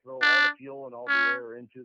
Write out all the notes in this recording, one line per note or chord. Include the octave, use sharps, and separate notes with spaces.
D4
C#4